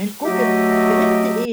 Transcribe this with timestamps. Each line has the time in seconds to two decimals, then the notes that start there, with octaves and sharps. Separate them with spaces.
0.23 F#3 A3 F#4 G4 D#5 E5